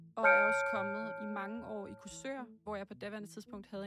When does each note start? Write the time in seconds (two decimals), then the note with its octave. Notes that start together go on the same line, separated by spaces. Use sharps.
0.23 C#5 A5 F6 G6 C#7 D7